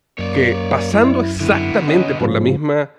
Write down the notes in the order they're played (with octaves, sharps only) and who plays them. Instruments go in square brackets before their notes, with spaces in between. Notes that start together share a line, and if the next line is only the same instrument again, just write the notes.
[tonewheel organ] F#2 [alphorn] A#3 [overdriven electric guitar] C#5 D5
[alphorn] E4
[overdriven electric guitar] D3 B3 [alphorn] E4
[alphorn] C#4 [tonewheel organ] D#5
[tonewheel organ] G#2 F3 [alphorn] C#3